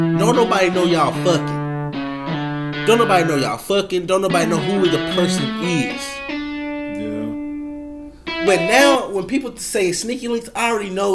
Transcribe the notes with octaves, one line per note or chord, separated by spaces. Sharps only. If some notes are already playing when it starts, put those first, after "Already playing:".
Already playing: E3
F#3
E3
F#3
E3
D3
C#3
E3
D3
D3
C#4
A3
G#3
F#3
D3
E3
F#3
A3
B3
C#4
D4
E4
F#4
E4
E4